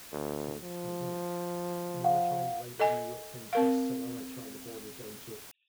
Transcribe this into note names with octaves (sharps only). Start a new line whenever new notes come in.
D2
F3
F5 F#5
A4 D#5 G#5
C4 A#4 F5